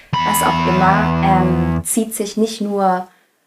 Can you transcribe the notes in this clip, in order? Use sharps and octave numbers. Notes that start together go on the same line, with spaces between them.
E2 B5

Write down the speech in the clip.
was auch immer, ähm, zieht sich nicht nur,